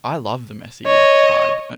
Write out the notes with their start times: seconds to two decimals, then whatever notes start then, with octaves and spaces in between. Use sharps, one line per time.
0.86 C#5 D#5